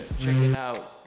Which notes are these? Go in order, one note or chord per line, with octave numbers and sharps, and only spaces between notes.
C3